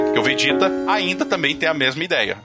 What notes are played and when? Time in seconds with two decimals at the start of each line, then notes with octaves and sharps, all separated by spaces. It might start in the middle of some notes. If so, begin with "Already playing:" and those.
Already playing: D#4 F#4 G#4
0.50 C#4 F#4